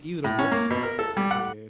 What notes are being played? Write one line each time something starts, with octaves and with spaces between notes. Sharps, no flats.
A2
C#4
A#3
B2
A#4
A4
G3
F#5